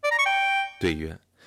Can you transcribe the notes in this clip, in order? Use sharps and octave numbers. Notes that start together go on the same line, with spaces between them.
D5
A#5
C#6
G5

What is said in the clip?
对曰。